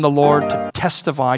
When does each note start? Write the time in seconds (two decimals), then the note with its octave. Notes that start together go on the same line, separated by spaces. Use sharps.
0.22 G2 G3 A#3 G5
0.31 F5
0.41 D#5
0.51 F5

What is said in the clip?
the Lord to testify